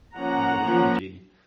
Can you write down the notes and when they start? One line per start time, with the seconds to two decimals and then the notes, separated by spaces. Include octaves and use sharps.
0.16 F3 A#3 C#4 F#5 A#5
0.64 F3 A#3 C#4